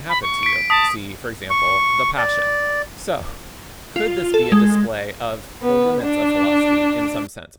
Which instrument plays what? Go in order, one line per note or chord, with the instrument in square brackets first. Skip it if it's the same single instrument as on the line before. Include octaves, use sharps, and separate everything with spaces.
[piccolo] B5
C#6
[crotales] B6 D7
[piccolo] A5 [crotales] D#6 B6
[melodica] C#6
D5
[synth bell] F4
A4
G#3
[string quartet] B3
D4